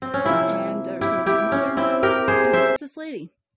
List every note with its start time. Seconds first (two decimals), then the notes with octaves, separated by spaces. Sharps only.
0.02 C4
0.14 C#4
0.25 C3 F3 A#3 C4 E4
1.01 E4 G4
1.26 E4 G4
1.52 C#4
1.77 C4 E4
2.03 G4 A#4
2.28 G#4 C5
2.53 C5 E5